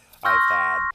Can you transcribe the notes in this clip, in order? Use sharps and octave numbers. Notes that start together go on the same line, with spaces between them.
C6 C#6 E6 F6 G6 A#6